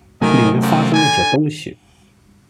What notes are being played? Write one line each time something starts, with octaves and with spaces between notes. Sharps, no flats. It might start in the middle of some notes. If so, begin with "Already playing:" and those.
C3 D#3 F#3 A3 D#5 G#5
F#2 C4 F4
D3 G#5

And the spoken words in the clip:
里面发生了一些东西。